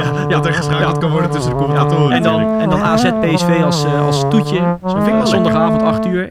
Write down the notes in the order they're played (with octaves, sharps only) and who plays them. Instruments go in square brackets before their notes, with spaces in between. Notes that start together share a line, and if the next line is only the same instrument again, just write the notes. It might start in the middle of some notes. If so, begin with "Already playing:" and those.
Already playing: [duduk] D3
F3
D3
F3
D3
F3
D3
B2
C#3
D3
B3
A3
F#3
G#3
A3
B3
A3
D3
F#3
F3
D3
C#3
D3
D3
F3
F#3
G#3
A3
A3